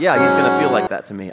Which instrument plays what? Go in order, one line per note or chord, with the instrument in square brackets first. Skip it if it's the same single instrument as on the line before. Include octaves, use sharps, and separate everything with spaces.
[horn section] G#2 F#3 C#4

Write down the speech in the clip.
yeah, He's going to feel like that to me.